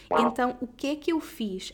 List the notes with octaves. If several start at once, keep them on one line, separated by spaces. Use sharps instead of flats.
F2 D#3 A#3